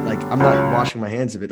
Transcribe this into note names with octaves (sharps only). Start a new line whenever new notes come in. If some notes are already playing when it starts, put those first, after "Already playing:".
Already playing: F#2 D3 G3 B3 D4
C#2 C#3 F#3 C#4